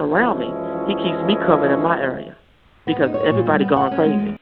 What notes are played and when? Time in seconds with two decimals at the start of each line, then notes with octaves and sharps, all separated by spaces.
0.11 F#2 E3 F3 G#3 C#4 E4
2.87 B3
3.01 D#4
3.14 C#5
3.30 A#2
3.46 G3
3.61 B3
3.76 F#5
3.91 C#4
4.05 G#3
4.19 E2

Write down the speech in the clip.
around me, He keeps me covered in my area because everybody gone crazy,